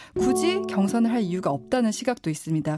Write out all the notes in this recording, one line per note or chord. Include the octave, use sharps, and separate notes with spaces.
A3 F#4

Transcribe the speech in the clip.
굳이 경선을 할 이유가 없다는 시각도 있습니다.